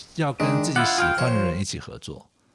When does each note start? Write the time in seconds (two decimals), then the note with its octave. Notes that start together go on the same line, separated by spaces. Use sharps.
0.40 D#3 G#3 D4
0.76 E4 F4 F#5 D6
0.98 F4 G#4 F5 G5
1.18 F3 C5 C#5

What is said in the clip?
要跟自己喜欢的人一起合作。